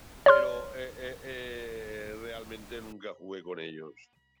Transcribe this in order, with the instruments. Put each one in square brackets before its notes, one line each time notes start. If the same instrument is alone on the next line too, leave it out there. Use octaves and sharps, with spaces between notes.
[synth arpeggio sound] C#5 D5 C6 F6